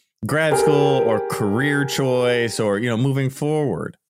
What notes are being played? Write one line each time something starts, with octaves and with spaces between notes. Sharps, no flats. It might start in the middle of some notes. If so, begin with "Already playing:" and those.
G4 G#4 A#4 G5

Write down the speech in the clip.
grad school or career choice or, you know, moving forward?